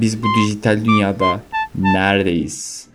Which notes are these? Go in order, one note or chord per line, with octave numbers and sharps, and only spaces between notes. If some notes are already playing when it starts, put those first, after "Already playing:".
C6
D6
C6
A5
A5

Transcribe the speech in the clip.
Biz bu dijital dünyada neredeyiz?